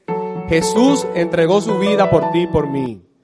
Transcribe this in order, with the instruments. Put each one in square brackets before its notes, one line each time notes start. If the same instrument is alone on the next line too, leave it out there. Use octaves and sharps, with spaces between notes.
[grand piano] F#3 A4
F#3
F#3 A4
B4
F#3 A4
A4
E3
E3
F#3 B4
D5
F#3
E5
E3 A5
E3